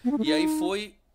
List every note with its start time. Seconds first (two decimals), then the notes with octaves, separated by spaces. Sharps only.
0.04 B3
0.11 D4
0.18 A3
0.25 D#4